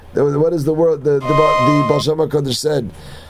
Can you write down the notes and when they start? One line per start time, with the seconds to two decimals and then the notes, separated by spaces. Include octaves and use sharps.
1.24 D#5 C6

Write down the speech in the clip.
What is the word? The the the Baal HaKadosh said.